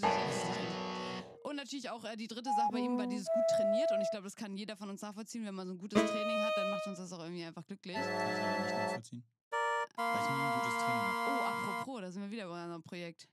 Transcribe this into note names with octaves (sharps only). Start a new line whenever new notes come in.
B1 E2 G2 F#3 B3 A#4 G#5 A5
G#5
B3
E5
G#3 A3 E4 D#5
G#2 F#3 E5 A5
A#4 D5
A#3 F5 B5 C6